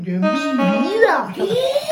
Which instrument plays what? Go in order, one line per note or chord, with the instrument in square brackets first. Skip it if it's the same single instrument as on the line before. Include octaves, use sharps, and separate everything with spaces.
[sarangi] D#4
C#4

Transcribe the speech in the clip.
Yo en mi vida.